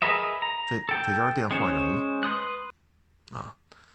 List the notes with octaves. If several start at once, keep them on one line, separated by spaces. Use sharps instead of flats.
G#4 A#4 B4 D#5 E5
A#5
A4 G5 G6
G#3 C#4 C5 C#5
B4 C6 D#6 F#6